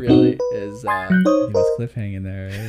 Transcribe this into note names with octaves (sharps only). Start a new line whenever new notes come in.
B2 B3 C4 D#4 F#4
B4
G#5 C6 D#6 G#6 A6
F#3 F#6 G6
D#4 C5 C#5 D#6
A#4 C5 D#5